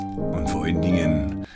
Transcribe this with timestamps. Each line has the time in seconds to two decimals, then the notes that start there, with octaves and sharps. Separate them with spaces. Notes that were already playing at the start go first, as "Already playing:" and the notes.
Already playing: G2 G5
0.17 D#3 G#3 C4 D#4
0.46 G2 G5
0.75 D#3 G#3 C4 D#4
0.91 D5
1.03 G2 D#5